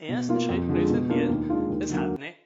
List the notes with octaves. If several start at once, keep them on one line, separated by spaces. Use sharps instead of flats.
B2
A#3 F4
F2
D3 F3 G#3
B2
A#3 D4 F4
D#2
D#3 G#3 D4 F4
D#2
D3 F#3 A#3